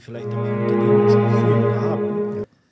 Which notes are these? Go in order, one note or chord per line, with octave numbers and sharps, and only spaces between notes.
A#2 G#3